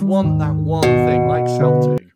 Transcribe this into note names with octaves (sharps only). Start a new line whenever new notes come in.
G3
D#2 G#2 D#3
B2
D3 F#4 B4